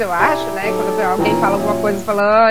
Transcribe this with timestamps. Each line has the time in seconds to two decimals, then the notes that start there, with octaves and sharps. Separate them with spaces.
0.19 E4 G4 D5 G#5 A#5 B5
0.63 F#3 D#4 G4 A4
1.18 A#2 D#3 E3 C#4 B4 G5 A#5
1.57 A#2 F#3 G4 E5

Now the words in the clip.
eu acho, né? Quando alguém fala alguma coisa, você fala,